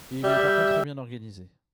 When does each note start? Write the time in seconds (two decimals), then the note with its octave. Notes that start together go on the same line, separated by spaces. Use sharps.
0.24 G3 E5